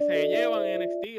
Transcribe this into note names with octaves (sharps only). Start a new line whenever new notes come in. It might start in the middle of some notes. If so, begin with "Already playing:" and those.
Already playing: D4 D5
F#4 A4 D#5
E4 D5 E5
G#4 C5
F4